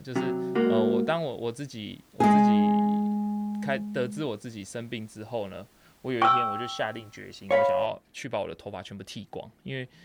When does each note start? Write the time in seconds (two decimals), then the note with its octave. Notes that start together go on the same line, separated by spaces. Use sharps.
0.16 C3 F#3
0.55 G#3 A#3 F#4
2.20 G#3 G#4
6.22 G5 C#6 E6
7.51 C#5 F5 B5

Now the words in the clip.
就是呃，我当我我自己我自己开得知我自己生病之后呢。我有一天我就下定决心，我想要去把我的头发全部剃光，因为